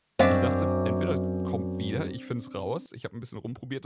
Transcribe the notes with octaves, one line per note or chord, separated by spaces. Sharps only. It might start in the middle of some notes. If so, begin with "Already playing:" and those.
F#2 C4 D4 C5 D#5 F5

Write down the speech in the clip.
ich dachte, entweder es kommt wieder, ich finde es raus, ich habe ein bisschen rumprobiert